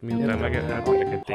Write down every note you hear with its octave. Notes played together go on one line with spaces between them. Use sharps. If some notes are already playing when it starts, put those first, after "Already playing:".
A#3
E2
D#3
F4
G4
D3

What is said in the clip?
miután Értem, meg átverekedték